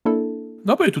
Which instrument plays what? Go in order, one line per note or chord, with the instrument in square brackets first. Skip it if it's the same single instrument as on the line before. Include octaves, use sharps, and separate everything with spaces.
[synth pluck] A#3 D4 E4 A4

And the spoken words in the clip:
Non, pas du tout.